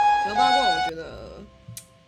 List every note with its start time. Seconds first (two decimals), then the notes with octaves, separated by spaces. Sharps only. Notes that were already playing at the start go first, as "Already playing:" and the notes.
Already playing: G#5
0.37 F#5